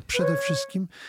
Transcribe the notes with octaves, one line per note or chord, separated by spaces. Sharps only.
B4
C#5